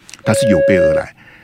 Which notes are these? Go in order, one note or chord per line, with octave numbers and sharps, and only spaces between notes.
C#5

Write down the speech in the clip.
他是有备而来。